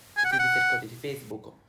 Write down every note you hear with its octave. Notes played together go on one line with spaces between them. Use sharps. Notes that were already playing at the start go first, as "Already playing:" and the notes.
G#5
F#5
G5
F#5